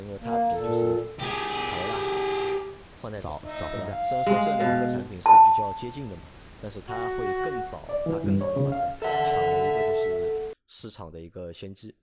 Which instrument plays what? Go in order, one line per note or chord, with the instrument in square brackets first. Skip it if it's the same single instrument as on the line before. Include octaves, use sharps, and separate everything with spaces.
[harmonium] A#3
A#2 A4
[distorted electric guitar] G4 G#4
[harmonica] D#4 E5
F5
[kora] G#3
B2
[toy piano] A5
[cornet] F#4
[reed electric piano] D5
E3
G2
C#5
C#3
F5
[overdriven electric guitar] A4 F#5 [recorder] E5